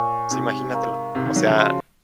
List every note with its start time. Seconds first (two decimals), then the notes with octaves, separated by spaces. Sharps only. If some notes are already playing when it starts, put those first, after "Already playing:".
Already playing: A#2 C#5 G#5 C#6
0.31 G#2 C3
0.73 A#4 F5 A#5 C#6
1.15 G#2 C3
1.25 C3 D#3
1.36 D#3 F#3
1.46 C#3 F3
1.57 F#4 C#5 F5 C6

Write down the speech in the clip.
imagínatelo. O sea,